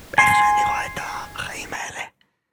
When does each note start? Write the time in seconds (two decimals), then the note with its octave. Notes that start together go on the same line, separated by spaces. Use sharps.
0.18 G#5 C6